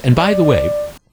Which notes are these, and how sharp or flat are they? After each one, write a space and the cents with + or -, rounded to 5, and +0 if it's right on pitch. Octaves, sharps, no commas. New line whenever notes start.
D5 +10